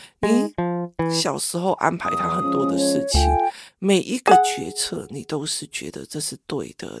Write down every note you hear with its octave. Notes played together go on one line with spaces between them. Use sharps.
G#3
F3
E3
E2 D#6
F3 G#3 C#4
C#5
D2 F4 A4 G5 G#5
G#4 F#5